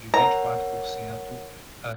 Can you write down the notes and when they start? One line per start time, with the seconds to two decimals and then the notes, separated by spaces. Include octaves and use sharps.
0.14 A#4 C#5 F#5 A#5